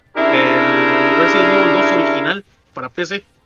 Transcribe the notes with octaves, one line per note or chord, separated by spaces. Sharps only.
C#3 D4 E4 G4 G#4 A#4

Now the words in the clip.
El, el Resident Evil 2 original para PC,